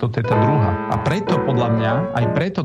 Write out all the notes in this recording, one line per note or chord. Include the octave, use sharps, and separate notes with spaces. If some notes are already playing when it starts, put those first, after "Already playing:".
B4
A2 G#3 A4
A2 F#3 A3 B4
D5
D5
C#5
F3 G#3 D4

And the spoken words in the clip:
toto je tá druhá. A preto podľa mňa, aj preto